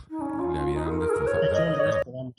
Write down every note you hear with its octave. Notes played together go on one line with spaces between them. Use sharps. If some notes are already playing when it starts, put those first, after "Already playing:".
D#4
C#4
F4
F4
D#4
A#4
A#4
G#4
A#4
C#5
D#5
C#5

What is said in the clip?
le habían destrozado. Echó el resto, vamos.